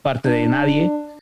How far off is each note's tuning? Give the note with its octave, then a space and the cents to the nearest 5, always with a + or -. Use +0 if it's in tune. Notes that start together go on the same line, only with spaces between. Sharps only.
D4 +20